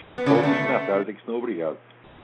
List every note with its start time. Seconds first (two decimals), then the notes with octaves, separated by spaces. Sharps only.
0.18 B3
0.26 C#3
0.35 A#2
0.43 A3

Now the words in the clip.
Só os signatários é que estão obrigados.